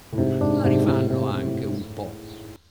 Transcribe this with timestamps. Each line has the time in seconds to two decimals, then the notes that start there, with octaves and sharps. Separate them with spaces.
0.12 A2
0.18 G#2 C3
0.41 G#2 D4
0.64 G#2 C3
0.83 A2
0.88 G#2 C3
1.10 C3
1.34 C3
1.41 A2